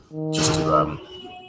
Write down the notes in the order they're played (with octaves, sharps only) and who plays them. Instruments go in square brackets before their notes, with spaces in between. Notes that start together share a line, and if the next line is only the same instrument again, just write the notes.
[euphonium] D#3